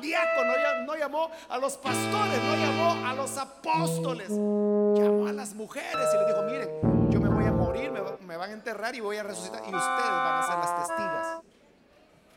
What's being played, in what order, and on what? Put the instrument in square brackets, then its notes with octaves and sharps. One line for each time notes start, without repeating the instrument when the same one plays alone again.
[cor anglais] E5
[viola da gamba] A2 E4 G4
[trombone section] E3
G#3
[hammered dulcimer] D#3 [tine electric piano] E6
[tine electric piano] A#1 D#2 A2
[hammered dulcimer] C3 C4 A4
[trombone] A2
[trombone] C4 [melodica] F#5 D6
[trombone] F3
[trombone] E4 [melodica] C#5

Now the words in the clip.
diácono, no llamó a los pastores, no llamó a los apóstoles. Llamó a las mujeres y les dijo, miren, yo me voy a morir, me, me van a enterrar y voy a resucitar y ustedes van a ser las testigas.